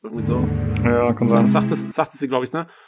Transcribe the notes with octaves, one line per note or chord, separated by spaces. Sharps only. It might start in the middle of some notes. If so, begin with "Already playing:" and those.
D#2 G#2 D3
C3 G#3 E4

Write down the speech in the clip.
Irgendwie so? Ja, kann sein. Sagt, es, sagt es sie, glaube ich, ne?